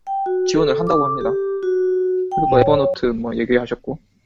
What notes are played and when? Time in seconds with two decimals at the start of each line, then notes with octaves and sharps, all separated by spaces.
0.07 G5
0.26 F#4
0.54 A4
0.87 D6
1.21 G4
1.63 F#4
2.32 G5
2.61 C#5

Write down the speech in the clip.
지원을 한다고 합니다. 그리고 음. Evernote 뭐 얘기하셨고